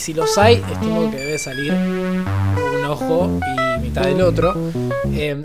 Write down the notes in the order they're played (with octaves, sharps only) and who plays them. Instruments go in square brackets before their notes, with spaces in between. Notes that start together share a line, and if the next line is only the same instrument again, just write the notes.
[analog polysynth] A4
G2
F#2
A3
D7
G#6
F#3
G2
B4
[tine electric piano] C4
F2
F#5
E5
D2
F#3
A1
D#6
E3
B2
C#5
C#2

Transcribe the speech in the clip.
si los hay, estimo que debe salir un ojo y mitad del otro. Em,